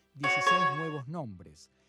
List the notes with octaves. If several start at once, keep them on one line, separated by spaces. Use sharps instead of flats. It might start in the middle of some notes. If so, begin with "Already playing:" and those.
F#4 C#5
C#5